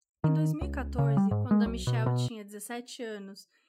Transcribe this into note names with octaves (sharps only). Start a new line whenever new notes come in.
D#3
C#2
C#3
G3
G#2
G#3
B1
B2
B2